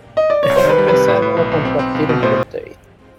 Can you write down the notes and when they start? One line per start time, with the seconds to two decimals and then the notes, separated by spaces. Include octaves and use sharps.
0.17 D#5
0.30 D5
0.43 C#5
0.50 C2
0.56 C5
0.65 D#3 B4
0.78 G3
0.88 C3 B4
1.08 A2
1.22 A2
1.37 B1
1.52 B1
1.65 C4
1.79 C4
1.95 B1
2.09 B2
2.23 A2 C5